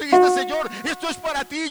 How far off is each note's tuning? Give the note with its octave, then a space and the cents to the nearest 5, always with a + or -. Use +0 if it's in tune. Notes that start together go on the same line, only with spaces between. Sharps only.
F#4 -35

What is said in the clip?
Dijiste, Señor, esto es para ti.